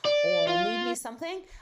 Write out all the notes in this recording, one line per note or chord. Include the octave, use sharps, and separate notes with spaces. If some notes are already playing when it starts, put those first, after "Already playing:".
D5
F4